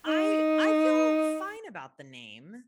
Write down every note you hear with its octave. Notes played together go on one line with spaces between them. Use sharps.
D#4